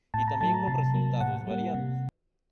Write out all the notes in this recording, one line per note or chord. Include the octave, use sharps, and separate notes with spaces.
A2 A5
A#5
F#3 A3 A5
A#5
C3 A5
F#3 A#3
A2 F#5
G3 A#3
C3